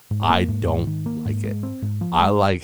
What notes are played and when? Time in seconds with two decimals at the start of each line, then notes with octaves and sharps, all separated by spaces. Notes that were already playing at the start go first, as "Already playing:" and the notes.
0.11 G#2
0.30 A#3
0.48 G#2
0.68 G#2
0.87 D#3
1.06 A#3
1.25 G#2
1.44 G#3
1.63 C4
1.82 G#2
2.01 F3
2.20 G#3